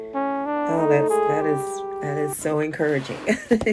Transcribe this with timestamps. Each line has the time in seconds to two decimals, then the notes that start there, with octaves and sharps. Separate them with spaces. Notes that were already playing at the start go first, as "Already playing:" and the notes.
Already playing: A2 A3
0.15 C#4
0.46 D4
0.56 B3
0.67 A#3
0.77 A2 A3 D#4
1.01 A3
1.10 G#3 G#4
1.41 G3 G4